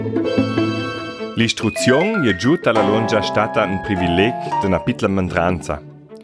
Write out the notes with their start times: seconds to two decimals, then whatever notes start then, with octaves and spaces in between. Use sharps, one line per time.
0.24 B4 C5 C#6 E6 G6
1.63 D#7
1.76 E5
1.88 G6
2.01 C7
2.14 F6
2.30 A#6
2.75 C3 G3 C4 C#4 E4 G4 G#5
3.96 F3 E5 A5
4.52 D5 A#5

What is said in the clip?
L'istruzione è giunta alla longa stata un privilegio di una piccola mandranza.